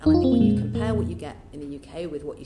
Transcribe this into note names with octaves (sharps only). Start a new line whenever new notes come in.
F2 D#4
F4
F2 C4
A#3
A#2 G#3
A#2
F2 A#3
F2